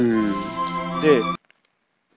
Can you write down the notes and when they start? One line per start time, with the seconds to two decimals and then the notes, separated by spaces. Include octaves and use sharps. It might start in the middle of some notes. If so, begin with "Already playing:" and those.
0.14 F3 C4 E4 C6
0.54 C6
0.95 D6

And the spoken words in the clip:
うん。で、